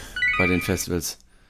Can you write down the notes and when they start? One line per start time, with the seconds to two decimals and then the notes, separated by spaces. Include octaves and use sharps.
0.16 F#6
0.22 B6
0.28 C#7
0.33 D#6
0.39 D7